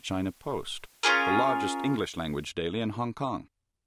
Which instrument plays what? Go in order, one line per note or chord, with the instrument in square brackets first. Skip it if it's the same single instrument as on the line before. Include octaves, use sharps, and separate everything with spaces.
[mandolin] C#4 F4 G#4 A#4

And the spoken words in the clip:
China Post, the largest English language daily in Hong Kong.